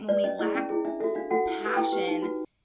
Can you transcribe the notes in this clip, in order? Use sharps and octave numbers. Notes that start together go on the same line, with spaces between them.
B4 D5
C#4 D#5
E4 G#4 D#5
C#4
E4 G#4
D4 E5
F#4 A4 E5
D4 F5
F#4 A4 F#5
E4
G4 B4
E4 G5
G4 B4
D#4
F#4 B4